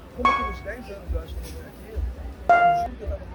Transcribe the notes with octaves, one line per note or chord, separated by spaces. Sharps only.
C#6
F5